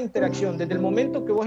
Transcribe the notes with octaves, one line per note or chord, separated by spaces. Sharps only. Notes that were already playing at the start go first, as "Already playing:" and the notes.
C4
C3 E3 G3 D4
G3 C4 E4